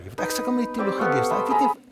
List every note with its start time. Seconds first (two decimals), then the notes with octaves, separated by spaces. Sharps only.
0.18 D#4 B4
0.78 C4 G4 D5
0.99 B3 A4 F5 C#6
1.30 A5 B5 C6 D#6
1.50 G#4 A#5 B5